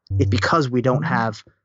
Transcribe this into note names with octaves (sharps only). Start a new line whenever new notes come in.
G2
C3
D3
E3
F#3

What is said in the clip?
it's because we don't have